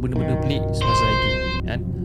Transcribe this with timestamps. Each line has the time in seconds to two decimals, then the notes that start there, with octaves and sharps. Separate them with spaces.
0.16 A#1 D#3
0.82 F1 C5